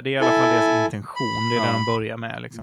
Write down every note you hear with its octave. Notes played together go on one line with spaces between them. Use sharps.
E4 A4 G#5
B5